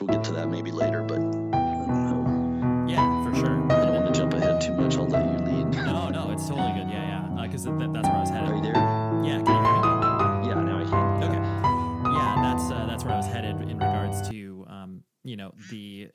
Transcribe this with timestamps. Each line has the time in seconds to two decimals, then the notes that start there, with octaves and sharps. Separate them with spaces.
0.09 A2 E5
0.44 E3
0.81 A2 E5
1.17 E3
1.53 E2 G5
1.89 B2
2.26 E2
2.62 B2
2.97 E2 B5
3.33 C3 D#3
3.69 E2 D#5
4.06 C3 D#3
4.42 E2 D#5
4.78 C3 D#3
5.14 E2 E5
5.50 C3 D#3
5.87 F#2
6.22 D#3
6.58 F#2 F#5
6.95 D#3
7.31 F#2
7.67 D#3
8.04 F#2 G5
8.39 D#3
8.75 A2 A5
9.11 E3
9.47 A2 B5
9.65 C6
9.83 E3 D#6
10.02 E6
10.19 G2 D#6
10.55 E3
10.92 G2 C6
11.28 E3
11.64 E2 B5
12.00 B2
12.05 D#6
12.15 C6
12.26 B5
12.36 E2 A5
12.72 B2
13.09 G2 F#5
13.44 D#3
13.81 G2 F#5